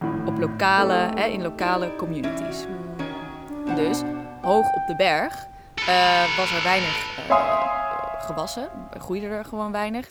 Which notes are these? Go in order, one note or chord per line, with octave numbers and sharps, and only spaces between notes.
G#1 A2
A3 C4 D#4 G4 A4
D#4 E4 G4 D5
E3 C#4 E5
F#4
D#3 C#4 C#5
D4
B2 C5 F#5
G5
A4 B4
C#5 E5 F5 G#5 C6 D#6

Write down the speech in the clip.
op lokale, hè, in lokale communities. Hmm. Dus hoog op de berg eh, was er weinig eh, gewassen, groeide er gewoon weinig.